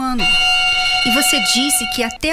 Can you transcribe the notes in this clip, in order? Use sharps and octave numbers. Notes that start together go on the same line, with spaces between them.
F#5 F6